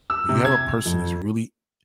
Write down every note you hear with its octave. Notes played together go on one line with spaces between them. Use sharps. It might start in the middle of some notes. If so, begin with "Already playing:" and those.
E6
C3
G#6
F2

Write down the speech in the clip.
when you have a person that's really